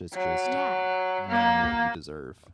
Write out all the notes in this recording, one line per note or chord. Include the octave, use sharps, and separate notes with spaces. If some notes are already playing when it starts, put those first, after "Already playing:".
F#3
A#3